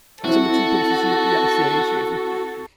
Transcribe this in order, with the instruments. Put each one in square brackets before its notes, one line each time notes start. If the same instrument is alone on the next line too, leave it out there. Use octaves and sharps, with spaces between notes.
[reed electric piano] C4 E4 [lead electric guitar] F#4 [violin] A4